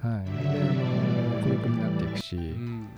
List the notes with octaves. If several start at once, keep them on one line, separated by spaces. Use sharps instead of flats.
G2 D3 F#3 E5
A2 E3 G3 D5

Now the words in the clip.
はい、で、あのー孤独になっていくし、うん。